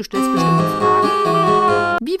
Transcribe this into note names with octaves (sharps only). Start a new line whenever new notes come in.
C4 G4
E3 F#4
G#2 G4
G#2 F#4
G#3 G4
E3 F#4
G4
G#2 F#4
F#4
G#2 F4